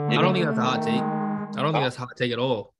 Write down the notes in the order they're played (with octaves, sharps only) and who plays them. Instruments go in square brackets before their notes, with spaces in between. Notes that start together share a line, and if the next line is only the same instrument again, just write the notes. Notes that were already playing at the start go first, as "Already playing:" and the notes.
Already playing: [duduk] D3
[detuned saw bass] A3
[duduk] D#3
[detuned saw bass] G#3